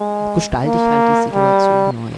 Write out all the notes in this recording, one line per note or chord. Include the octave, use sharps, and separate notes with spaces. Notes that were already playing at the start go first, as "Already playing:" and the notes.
Already playing: G#3
A#3
G3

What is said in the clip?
gestalte ich halt die Situation neu.